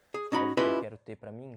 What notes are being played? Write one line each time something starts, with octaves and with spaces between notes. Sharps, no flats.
G#4
C#4 D#4 F#4 B5
C#4 E4 F4 G4 B4 D#5